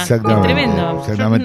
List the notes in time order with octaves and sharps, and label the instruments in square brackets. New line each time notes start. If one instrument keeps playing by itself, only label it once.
[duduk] C#3 [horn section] E3 [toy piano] A4 G#5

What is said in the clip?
exactamente. Es tremendo. Exactamente.